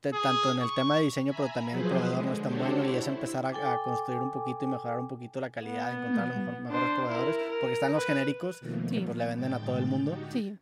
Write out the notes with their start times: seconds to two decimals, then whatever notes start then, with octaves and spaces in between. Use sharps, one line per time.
0.13 G#4
0.61 C#6
1.28 E5 G#5 A#5 B5
1.70 F3 F#3 G#4 B4 C5
2.09 D3 G#3
2.46 D4 F#4 G4 A4 C5 C#5
2.82 E4
3.52 A4 G5 G#5 D6
5.65 B3
6.68 D4 C5
7.09 E4 A#4
7.49 A#4
7.96 B4
8.60 B2 D#3 F3 A3 A#3
8.93 B3
9.34 A2 D3 G#3 G5 G6 A6
10.05 D#4 F#4 G4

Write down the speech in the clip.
tanto en el tema de diseño, pero también el proveedor no es tan bueno y es empezar a, construir un poquito y mejorar un poquito la calidad, encontrar mejor, mejores proveedores, porque están los genéricos que pues le venden a todo el mundo, sí.